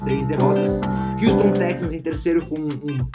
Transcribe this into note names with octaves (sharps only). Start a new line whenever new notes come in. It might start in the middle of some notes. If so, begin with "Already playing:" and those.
Already playing: C2
C3 G3 B3 D4
C2
C3 G3 B3 D4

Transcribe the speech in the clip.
três derrotas. Houston Texans em terceiro, com um,